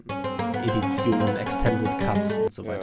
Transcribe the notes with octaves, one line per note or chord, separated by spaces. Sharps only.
C#4
C4
A#3
B3
C4
C#4
C4
A#3
C4
B3
C#4
B3
C#4
G3
G#3
A3